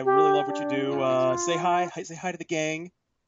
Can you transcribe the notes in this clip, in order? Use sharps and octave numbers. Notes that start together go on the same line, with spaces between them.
G4
D4
F4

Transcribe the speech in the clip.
Really love what you do. Uh, say hi, hi, say hi to the gang.